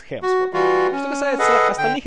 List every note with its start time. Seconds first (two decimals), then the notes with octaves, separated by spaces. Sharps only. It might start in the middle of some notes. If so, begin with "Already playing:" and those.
0.23 F#4
0.53 E3 G3 F4 F#4
0.92 C#4
1.39 G#4 A4 B4 D#5 F#5
1.78 D3 G5